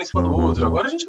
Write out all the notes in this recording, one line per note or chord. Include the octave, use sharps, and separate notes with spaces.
F2
E2
E2